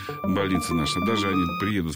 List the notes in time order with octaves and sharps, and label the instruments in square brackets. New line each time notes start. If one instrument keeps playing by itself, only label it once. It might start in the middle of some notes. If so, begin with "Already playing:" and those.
Already playing: [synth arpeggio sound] G2 [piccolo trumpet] D6
[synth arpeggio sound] D3
G3
[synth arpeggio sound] D#3 [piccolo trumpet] D6
[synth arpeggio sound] A#3
F4
D3
G#3
D#4
[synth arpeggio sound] D3 [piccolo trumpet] D#6
[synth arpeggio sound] F3